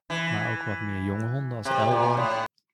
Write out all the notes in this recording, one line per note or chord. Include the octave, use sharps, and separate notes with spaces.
E3
C3
A#2
A2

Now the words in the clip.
Maar ook wat meer jonge honden als Elroy,